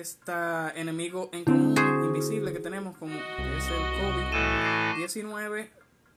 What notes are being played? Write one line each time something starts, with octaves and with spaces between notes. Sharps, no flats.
D3 C4 E4
F#4 G#4 C5
F#4 D#5
C2
C#6 G7
A2 E3 A4 D#7 E7
D6 A#6 C7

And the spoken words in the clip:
este enemigo en común, invisible que tenemos, como que es el COVID-19,